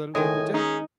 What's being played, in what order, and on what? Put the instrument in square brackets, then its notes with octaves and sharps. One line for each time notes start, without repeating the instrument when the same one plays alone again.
[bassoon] A2 [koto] D#3 G#3 [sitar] D#5 [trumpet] G#5
[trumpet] C#4 [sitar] D#4 [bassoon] G#4